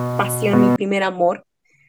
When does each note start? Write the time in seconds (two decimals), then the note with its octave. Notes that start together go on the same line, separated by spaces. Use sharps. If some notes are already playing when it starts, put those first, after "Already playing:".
Already playing: B2 B3
0.53 B2 B3